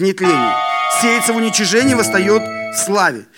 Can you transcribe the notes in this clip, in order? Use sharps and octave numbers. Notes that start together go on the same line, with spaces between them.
D#5 F5 F#5 A5 C#6 D#6
A2 E5 C#7